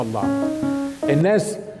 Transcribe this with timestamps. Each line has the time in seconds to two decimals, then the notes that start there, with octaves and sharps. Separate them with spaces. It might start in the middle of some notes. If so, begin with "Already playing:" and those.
0.23 C#4
0.42 D#4
0.63 C#4
1.03 D#4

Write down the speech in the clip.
الله. الناس